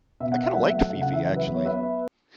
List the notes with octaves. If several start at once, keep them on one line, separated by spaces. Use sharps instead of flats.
B2 E5
F#5
B3
E5
F#3 F#5
E5
A3 F#5
C#3 E5
F#5
E3 E5
F#3 F#5
B4 E5
B3
C#5
B3 B4 E5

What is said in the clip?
I kind of liked Phi Phi actually.